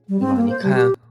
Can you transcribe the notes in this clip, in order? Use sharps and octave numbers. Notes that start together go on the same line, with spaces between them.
G3
C4
A#3
C5
G3
G4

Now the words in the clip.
对吧？你看